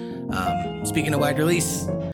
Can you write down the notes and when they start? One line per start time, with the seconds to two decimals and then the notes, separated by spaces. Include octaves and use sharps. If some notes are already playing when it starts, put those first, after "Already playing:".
Already playing: F3 A#3
0.11 C3
0.29 C#2
0.46 E3 F5
0.64 G#3
0.82 G#2
0.99 A1
1.17 C3 C5
1.35 D#3
1.53 F2
1.70 F#1
1.88 E3 C#5